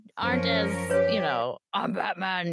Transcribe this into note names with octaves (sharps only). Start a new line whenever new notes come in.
F#2 F3 C#4 A#4 C5
G4 B4 C#5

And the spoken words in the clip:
aren't as you know I'm Batman.